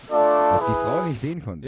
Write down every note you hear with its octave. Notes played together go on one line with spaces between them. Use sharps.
A3 D4 F4 A4 D5
E4 G#4 B4